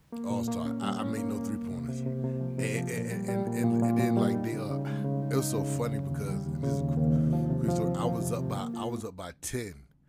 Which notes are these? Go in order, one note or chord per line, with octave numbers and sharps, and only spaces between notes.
A#3
A#2
A#3
C#4
G3
C#4
A#3
A#3
C2
C3
C3
C3
C3
F3
C3
F3
A#2
G3
G3
A#2
A#2
A#2
A#2
G3
D#4
C#3
C#3
G#3
C#3
D#4
D#4
C#3
D#2
C#3
D#2
G3
D#2
C#3
D#2
D#2
C3
F3
C3
F3
C4
F3
C3
C3
A#3
F4